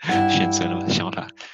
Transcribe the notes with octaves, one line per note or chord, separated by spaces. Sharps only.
G2 E4 F#5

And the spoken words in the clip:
选择了嘛，想法。